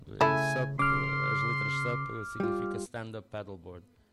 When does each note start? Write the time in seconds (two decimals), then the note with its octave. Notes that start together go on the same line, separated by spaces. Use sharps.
0.21 C#3 A3 E4 G#5
0.79 C#3 C6 D6 F6
2.40 G3 F4